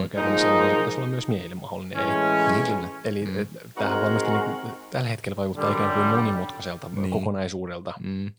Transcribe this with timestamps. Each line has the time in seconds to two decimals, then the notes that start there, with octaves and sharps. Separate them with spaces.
0.15 G#2 F3 A#3 D#4
1.95 A2 E3 G#3 C#4
3.76 G#3 C4 D#4 F#4 A#4
5.57 F#2 D3 G3